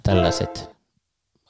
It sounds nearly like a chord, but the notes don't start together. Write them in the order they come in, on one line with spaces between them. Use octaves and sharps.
E4 E5 F5 C5 A4